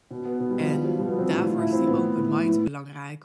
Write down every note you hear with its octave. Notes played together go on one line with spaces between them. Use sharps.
B2
B3
B2
G3
F3
B2 G3
F3
B2 G3
B3
C4
A2 E3 D4
F4
A2 E3 E4
C4
A2 E3 B3
A2 E3
A2 E3